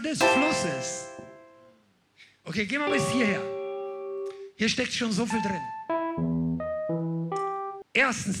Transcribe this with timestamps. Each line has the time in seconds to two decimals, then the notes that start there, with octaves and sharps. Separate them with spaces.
0.21 E4 F4 G4 C5 A5
2.87 G4 C#5
5.30 A5
5.90 E4
6.17 E2
6.60 D#5
6.89 E3
7.32 G4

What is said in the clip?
des Flusses. Okay, gehen wir bis hierher. Hier steckt schon so viel drin. Erstens,